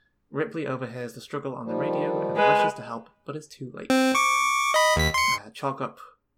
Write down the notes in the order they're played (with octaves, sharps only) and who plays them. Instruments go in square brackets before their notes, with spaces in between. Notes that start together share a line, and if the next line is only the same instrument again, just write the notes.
[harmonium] D#3 F3 G3
[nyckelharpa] G#3 B4
[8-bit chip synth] C4
C#6 D6
D#5 B5
D#2 B6
C6 C#7